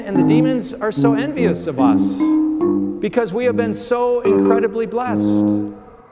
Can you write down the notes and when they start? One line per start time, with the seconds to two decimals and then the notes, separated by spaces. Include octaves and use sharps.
0.15 D#3 C4
0.97 C#3
1.38 F2
1.79 G2 C#4
2.20 D#4
2.61 G2 F4
3.43 G#2
4.25 G2 G4
4.45 G4
5.08 G#2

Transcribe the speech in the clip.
and the demons are so envious of us, because we have been so incredibly blessed.